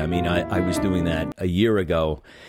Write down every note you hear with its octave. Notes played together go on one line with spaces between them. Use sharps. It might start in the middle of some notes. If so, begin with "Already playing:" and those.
Already playing: A#1 F#4
G#2 E3 F4
D#2 E4
C#3 E3 E4
D#4
C2 D4
C3 D#3